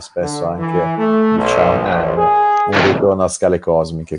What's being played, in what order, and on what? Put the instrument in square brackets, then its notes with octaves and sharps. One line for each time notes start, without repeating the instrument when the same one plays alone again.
[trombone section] D3
E3
A3
B1
A#1
G#4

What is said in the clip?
spesso anche, diciamo, un ritorno a scale cosmiche.